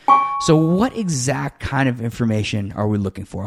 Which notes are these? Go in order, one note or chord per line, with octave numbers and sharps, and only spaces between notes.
G#5 C#6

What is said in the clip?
So, what exact kind of information are we looking for?